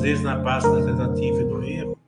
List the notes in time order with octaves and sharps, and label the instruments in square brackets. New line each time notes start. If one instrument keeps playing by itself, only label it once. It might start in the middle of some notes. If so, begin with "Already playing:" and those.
Already playing: [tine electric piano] F2 C#3 F#3 A3 D4 [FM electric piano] C5
[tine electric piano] F2 C#3 F#3 A3 D4 [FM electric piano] A#4
[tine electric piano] C#2 C3 E3 G3 B3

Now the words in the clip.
vezes na base da tentativa e do erro.